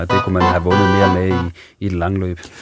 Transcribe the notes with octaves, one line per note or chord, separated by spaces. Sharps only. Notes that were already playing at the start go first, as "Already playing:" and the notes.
B2 B4 D#5
F#3 B3 A4 C5
B2 G4 B4
F#3 B3
B2